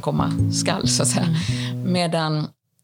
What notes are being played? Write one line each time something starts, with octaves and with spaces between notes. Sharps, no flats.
A2 E3 C#4
B2 B3
B2 B3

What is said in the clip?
komma skall. Så att säga. Mm. Medan